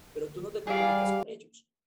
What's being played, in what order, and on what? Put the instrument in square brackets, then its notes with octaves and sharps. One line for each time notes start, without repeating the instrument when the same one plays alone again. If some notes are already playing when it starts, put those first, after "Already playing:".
[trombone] G3 [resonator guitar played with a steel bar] G#4 D5 [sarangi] F5